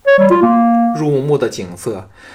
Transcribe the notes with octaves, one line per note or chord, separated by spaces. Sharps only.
C#5
G3
F4
A#3